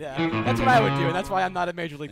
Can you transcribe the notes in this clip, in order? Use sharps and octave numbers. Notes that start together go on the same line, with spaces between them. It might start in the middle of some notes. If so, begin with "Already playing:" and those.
E3
A2
A#2
A#2
C#3